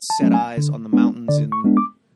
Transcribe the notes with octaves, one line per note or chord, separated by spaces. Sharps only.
A5
F#3 A3 C#4
G#5
D3
G#3 B3 D4
D3 D5
C#6
G#3 B3 D4
D6